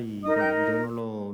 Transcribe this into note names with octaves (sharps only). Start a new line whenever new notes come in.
D#4 A#4 D#5 D#6
G5 G6